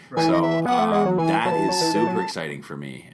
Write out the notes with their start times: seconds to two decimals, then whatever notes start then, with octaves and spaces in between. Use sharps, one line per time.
0.17 E3 G#5
0.32 D#5
0.42 E5
0.65 B3 F#5
0.78 A3
0.91 G#3 F#5
1.05 F#3
1.18 E3 G#5
1.43 F#3 A5
1.51 E3
1.68 F#3
1.81 E3
1.95 E3
2.07 F#3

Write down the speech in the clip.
Right. So um, that is super exciting for me.